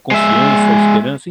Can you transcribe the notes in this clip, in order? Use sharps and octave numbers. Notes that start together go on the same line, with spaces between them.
G#3 E5